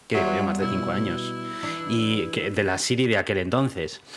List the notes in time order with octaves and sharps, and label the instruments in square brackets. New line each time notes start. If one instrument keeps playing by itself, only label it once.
[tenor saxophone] F#3 [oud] G3 F4 E5
[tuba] B2 [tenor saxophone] E4
[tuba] E3 [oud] D4